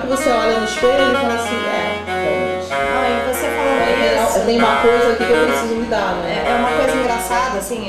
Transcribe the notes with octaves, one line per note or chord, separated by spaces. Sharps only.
F#4
D#4
F#4
D#4
F#4
F#4
C#4
A#3
G#3
F#3
C#3
A#2
C#3
F#3
D#3
C#3
D#3
A#3
G#3
F#3
D#3
C#3
D#3
D#3
F#3
F#3